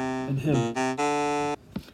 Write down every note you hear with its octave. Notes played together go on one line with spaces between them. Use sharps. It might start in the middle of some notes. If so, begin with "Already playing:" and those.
Already playing: C3
A#2
C3
D3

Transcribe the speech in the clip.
in Him.